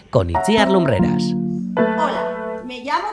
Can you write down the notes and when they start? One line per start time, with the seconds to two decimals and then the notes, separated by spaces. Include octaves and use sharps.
0.35 C#5 E5 F#5 A#5
0.58 C4 C5 E5
0.99 D3 F#3 A#3 D4 F4
1.77 A3 B4 A5 A6